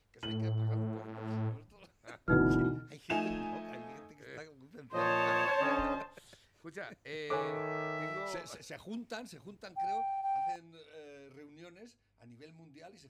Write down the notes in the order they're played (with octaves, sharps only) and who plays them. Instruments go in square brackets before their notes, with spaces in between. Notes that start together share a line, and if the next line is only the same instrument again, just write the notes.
[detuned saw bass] A2 [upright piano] F#7
[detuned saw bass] F#1 [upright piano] D2 B2 E3 [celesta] D#4 F6
[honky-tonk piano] F3 A3 D#4 G#5 E7 F7
[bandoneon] A#2 F3 D#5 [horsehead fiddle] C5 A5 [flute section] C#5
[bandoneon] D3 C#4 D#5
[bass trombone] D#3 [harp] A4 B4 C#5 [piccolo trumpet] E5 [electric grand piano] G#5 D6
[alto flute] G5
G5